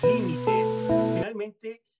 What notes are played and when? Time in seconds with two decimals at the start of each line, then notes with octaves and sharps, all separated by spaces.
0.03 B2 B4
0.47 A3 A4
0.89 B2 E4